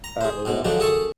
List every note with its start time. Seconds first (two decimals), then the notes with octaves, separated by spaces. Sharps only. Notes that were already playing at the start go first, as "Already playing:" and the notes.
0.04 A#5
0.21 G#4 C5
0.45 G#2 B2 G#3
0.65 D3 F3 F#3 G#3 D4 D#4
0.79 F#2 G#4 A4 A5 C#6 D#6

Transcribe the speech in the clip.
Uh. uh